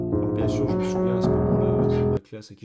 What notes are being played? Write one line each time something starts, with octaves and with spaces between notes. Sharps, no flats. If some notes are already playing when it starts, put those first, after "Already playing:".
Already playing: A#1 F3
G#2
A#1
F#3
F#3
E1
E1
E1